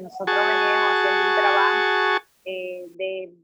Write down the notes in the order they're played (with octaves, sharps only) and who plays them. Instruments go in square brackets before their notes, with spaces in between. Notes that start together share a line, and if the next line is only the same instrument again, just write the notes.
[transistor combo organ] F#4 G#4 A5 C#6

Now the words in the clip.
nosotros veníamos haciendo un trabajo eh, de